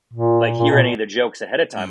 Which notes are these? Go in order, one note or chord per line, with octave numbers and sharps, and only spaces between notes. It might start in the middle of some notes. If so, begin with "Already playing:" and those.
A#2
A#2
B2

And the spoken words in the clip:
like hear any of the jokes ahead of time.